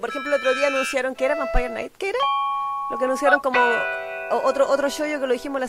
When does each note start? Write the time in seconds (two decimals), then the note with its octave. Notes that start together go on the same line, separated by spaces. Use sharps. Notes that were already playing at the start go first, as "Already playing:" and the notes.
0.09 E6 G#6 D7
0.26 A6 D7
0.43 E6 G6 G#6 D#7 G7
0.58 D7 E7
0.75 F6 G6 G#6 E7 F7
1.19 E5
2.20 G#5 C#6
3.54 G4 B4 C#5 E5 F#5